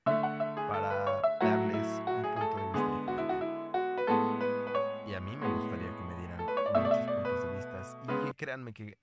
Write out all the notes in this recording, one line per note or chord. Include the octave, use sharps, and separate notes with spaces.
D3 A3 E5
F#5
E5
G#4
A4
B4
C#5
E5
A2 F#3 A3 F#4
E4
F#4
G#4
G#4
A4
A4
D3 G#3 B3 G#4
F#4
E4
F#4
E4
F#4
B4
A2 G#3 B3 A4
B4
B4
C#5
A2 G#3 B3
A4
B4
C#5
D5
B2 A3 E5
D5
E5
D5
B4
C#3 G#3 B3 B4